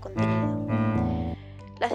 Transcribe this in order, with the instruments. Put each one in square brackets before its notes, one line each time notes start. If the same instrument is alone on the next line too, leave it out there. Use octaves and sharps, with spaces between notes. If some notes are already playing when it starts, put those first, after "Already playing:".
[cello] A2 [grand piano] E3
[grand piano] D4
[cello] A2 [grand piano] A#3
[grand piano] E2